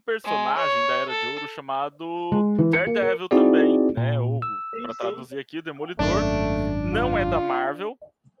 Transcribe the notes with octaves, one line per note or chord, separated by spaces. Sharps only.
G#3
C#5
A4
G#3
E3
C#7
A#3
A#4
C4 D#4 E4 F#4 G#4 D5
A#2
E6
G#1 F#2 A3 D4
F4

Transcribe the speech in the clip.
personagem da Era de Ouro chamado Daredevil também, né? Ou, para traduzir aqui, o Demolidor. Não é da Marvel,